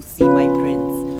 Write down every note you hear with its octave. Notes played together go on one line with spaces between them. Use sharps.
C#4 F4 B4